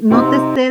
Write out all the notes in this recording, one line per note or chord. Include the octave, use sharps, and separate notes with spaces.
C3 C4 D#4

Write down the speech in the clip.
No te sé